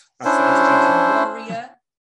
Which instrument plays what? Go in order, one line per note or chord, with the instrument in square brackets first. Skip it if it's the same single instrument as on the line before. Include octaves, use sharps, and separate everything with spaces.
[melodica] C#4 D4 E4 C5